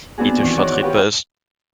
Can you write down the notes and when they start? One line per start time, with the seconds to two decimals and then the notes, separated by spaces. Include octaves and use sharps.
0.18 B3 C4 D4 F#4 G#4
0.38 D#3 E3 C4
0.57 C5 C#5 D#5 F#5 C#6 D6
0.83 F4 G4 B4 C#5 F#5 G5